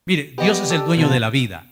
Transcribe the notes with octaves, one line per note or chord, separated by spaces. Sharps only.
B3 G4 D5 D#5
A4 D5
B2 F3 A5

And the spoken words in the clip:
Mire, Dios es el dueño de la vida.